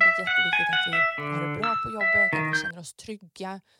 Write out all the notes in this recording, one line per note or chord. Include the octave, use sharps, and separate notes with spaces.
E5
F#5
G#5
F#5
E5
D3
E6
E5
D#3
G6